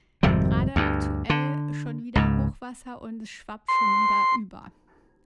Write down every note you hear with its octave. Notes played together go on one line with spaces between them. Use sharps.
G#1 F2 C3 G3
D2 G2
D3
C#2 G#2
C6